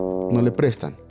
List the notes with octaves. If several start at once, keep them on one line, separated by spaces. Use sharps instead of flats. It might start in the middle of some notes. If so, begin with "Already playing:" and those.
Already playing: F#2